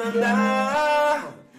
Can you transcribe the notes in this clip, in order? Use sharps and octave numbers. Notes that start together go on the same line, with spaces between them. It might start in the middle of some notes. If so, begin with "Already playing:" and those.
G#3
A#4
G#3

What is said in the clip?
andar.